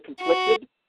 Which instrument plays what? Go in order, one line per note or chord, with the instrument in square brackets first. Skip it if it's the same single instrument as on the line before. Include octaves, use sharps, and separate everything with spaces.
[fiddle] F#4